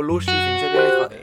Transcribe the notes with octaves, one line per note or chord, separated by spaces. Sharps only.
F#2
F#4
G4 C5 F#6